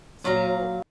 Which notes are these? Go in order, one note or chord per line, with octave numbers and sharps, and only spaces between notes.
A#2 F#3 F5 A#5